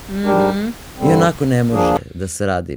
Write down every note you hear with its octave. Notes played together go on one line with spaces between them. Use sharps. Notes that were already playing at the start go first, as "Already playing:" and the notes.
G#2 G3 D4 G4 A#4
G2 D3 G3 C4
F3 A#3 D4 G#4